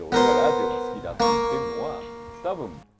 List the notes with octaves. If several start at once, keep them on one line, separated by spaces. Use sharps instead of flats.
B3 A#4 C5
A#3 C#6